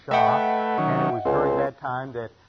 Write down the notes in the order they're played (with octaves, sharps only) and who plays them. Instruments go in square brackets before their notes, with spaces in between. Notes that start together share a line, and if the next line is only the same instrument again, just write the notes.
[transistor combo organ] A3 B4 [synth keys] D#5 F#5 [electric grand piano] E5 G5
[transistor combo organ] D#3 F#3 C#4
[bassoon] C#2 [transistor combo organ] C4